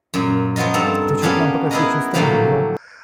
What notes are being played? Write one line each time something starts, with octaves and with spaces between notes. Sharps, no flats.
F#2 A#2
F3 F#3 B3 F4 D#5
G2 A#3 C4 A4 A#5
A#3 B3 C#4 D4 G4 G#4
B3 E4 G#4 A#4 B4 D#5
A2 D3 F3 F#3 A#3 G4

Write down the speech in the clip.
Это очень, нам покажется очень странным, но